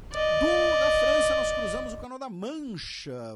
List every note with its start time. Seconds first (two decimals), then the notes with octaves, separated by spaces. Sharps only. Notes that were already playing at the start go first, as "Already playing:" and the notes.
0.13 D5 D#5